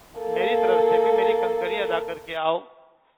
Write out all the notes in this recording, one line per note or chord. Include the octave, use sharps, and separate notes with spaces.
A#3 A4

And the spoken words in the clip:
میری طرف سے بھی میری کنکری ادا کر کے آؤ۔